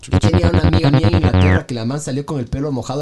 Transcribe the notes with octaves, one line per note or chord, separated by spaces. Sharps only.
F#2
G#2
F#2
F2
F#2
F2
F#2
C#3
C3
G#2
F#2
F#2
F#2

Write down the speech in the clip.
Yo tenía una amiga mía en Inglaterra que la man salió con el pelo mojado